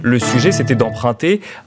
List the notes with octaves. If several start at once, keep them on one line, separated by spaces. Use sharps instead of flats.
A2 D3 E5 A6